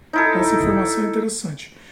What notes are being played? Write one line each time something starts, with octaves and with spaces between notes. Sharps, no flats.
D#4 E4 A4